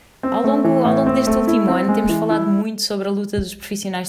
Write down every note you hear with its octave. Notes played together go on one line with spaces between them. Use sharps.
C4
A3
E3
A2
C4
A3
E4
C4
G#3
E3
E4